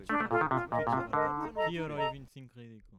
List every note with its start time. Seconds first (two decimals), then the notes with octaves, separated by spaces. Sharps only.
0.09 A3 D4
0.20 A3
0.30 A#2 F4 A4
0.41 D#3
0.51 C3 F4
0.72 A#2 A#4 D#5
0.87 A#2
0.93 C3 F4
1.13 D3 A#4 D#5
1.35 D#4
1.56 A4 D#5 A#5
1.76 D#4
1.97 A4 D#5 A#5